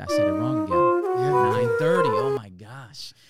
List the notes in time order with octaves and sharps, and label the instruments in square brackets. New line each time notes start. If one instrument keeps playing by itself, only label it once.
[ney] D#4 F4 [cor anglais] D5
[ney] F4 [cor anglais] C5
[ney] G#4
F#4
[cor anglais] B4
[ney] B4
A#4
B4
[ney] A#4 [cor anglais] C5
[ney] A4 [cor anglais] B4
[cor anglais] C5
[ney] A4
G#4